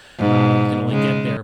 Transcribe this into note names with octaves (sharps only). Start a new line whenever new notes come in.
G#2 B2
C#3 G#3